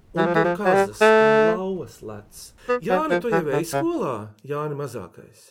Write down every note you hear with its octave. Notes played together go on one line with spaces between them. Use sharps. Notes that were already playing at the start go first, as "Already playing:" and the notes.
E3
F3
E3
F3
F#3
G3
A3
B3
F#3
F3
E3
D3
C#3